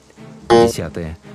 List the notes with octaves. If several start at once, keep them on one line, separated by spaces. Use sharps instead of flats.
A#2